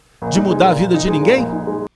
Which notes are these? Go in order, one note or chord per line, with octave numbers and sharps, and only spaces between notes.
A#1
D#4
G#3
A#2
A#1
D#4
G#3
A#2
A#1
D#4
G#3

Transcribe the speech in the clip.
de mudar a vida de ninguém,